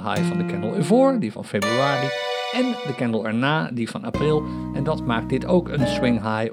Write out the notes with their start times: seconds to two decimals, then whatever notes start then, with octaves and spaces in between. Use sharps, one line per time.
0.16 F3
1.62 B4 D5 F#5
4.14 B1 D#4 C5
5.78 D3 G#3 D5